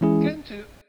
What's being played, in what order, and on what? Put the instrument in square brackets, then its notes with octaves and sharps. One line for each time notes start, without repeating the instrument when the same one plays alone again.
[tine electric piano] E3 G#3 C#4 E4 G#4